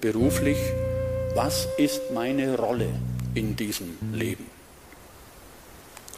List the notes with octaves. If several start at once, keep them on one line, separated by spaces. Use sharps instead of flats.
A#1 F2 C5
B1
A2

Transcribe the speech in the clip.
beruflich. Was ist meine Rolle in diesem Leben?